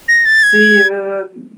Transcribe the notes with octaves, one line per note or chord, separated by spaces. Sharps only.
A#6
A6
G#6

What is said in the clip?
C'est euh,